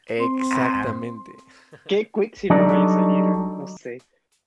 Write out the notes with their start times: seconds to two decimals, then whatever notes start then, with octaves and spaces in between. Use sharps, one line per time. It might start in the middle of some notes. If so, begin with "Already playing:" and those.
0.19 C4 C6
2.50 F#3 G3 D4 D#4 A4 D5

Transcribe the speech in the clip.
Exactamente. ¿Qué Quicksilver vaya a salir? No sé.